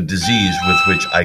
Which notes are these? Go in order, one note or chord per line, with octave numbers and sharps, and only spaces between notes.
G5
E6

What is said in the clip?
disease with which I